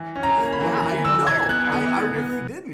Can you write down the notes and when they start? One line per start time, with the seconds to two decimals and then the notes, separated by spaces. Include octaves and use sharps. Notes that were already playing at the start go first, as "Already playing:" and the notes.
Already playing: E3
0.16 C#4
0.23 A#5
0.38 A#3
0.53 B5
0.61 E3
0.82 E3
1.05 E3 E6
1.26 E3 G#6
1.49 B3 F#6
1.72 B3
1.94 B3
2.16 B3